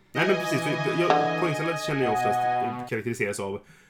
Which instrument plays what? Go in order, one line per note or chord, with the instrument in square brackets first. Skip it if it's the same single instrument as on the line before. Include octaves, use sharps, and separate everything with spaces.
[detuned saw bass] E3 [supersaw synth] D#5 G#5
[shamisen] D3
[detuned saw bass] B2 [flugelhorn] F#5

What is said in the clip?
Nej, men precis. För jag, poängsallad känner jag oftast eh, karaktäriseras av